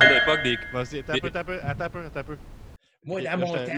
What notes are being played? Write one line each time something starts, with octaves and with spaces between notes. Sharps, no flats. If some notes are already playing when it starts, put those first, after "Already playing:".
F#6 G#6 A#6 C7 G7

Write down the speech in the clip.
belle époque des. Vas-y, attends un peu, attends un peu, attends un peu, attends un peu. Moi, la Là, montagne.